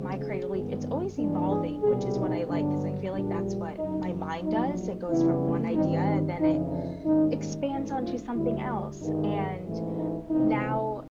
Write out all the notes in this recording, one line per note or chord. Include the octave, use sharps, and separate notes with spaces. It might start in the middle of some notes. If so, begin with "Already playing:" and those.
Already playing: D2 C#3 F3 G#3 C4
G#4
G1 G2 D#3 G#3 B3
G2 E3 G#3 B3 D4
G#4
C2 B2 G3 B3 G#4
D#4
G2 D3 F#3 B3 D4
D4
A#1 A#2 G3 D4
F#1 F#2 D3 F#3 D#4
A#1 A#2 F#3 D#4
F2 C#3 E3 G3 B3 E4
G2 D#3 G3 C4 D#4
D#4
F2 C#3 E3 D#4
D4
G#2 D#3 G3 A#3 C#4 D#4
G#2 E3 A3 C#4 E4
F4
D2 D3 G3 E4
G1 G2 D#3 G#3 D#4
A1 G#2 E3 A3
D#4
C#2 C3 E3 A3 C4 D#4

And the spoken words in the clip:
my creative relief, it's always evolving, which is what I like because I feel like that's what my mind does. It goes from one mm-hmm. idea and then it expands onto something else. And now